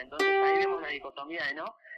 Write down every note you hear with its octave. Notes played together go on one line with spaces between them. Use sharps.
G4